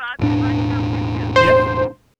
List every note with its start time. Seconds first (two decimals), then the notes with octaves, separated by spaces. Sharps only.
0.19 E1 A2 D4
1.36 C5